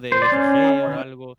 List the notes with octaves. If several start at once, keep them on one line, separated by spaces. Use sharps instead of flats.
C5
D5
C#4